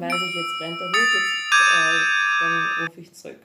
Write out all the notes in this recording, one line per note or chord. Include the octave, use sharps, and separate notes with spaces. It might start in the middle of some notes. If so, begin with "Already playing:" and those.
E6 D7
D#6 A6 C#7
D6 G6 G#6 D#7